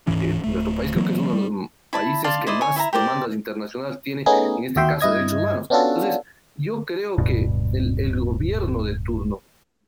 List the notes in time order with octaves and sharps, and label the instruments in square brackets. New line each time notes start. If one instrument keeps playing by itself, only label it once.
[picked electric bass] D1 G#2 E3 C#4
D1 A3
E3 F#3 A#3
G3
[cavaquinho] E4 A5 B5
D5 F5 A5 C6
E4 C5 D5 D#5
C#5 G#5
E4 E5 G5 A#5
G4 A#4 C5 D5
[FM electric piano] A3 B3 C#4 D#4 G#4
D#2 F#4 E5 G5 C6
G2 E4 D#5 G#6
B3 C#4 D4 F4 F#4 A4
[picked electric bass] D1 G2 B2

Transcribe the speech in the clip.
Eh, nuestro país creo que es uno de los países que más demandas internacionales tiene, en este caso, derechos humanos. Entonces, yo creo que el gobierno de turno